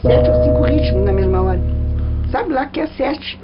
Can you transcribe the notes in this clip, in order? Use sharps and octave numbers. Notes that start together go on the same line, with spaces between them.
D1 B2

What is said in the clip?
Sete ou cinco ritmos na mesma hora. Sabe lá que é sete.